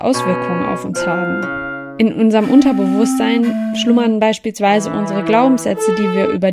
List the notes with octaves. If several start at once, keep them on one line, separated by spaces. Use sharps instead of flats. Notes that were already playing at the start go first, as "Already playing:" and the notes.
B2 C#4
E2 F3 F5
C#3
C4
A3
E3
A4